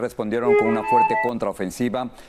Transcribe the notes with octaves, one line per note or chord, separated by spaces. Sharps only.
G#4
E4
A5
E5